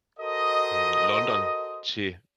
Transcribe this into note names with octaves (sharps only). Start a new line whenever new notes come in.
F#4 A4 A#4 C5 D#5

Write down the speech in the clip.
hmm, London til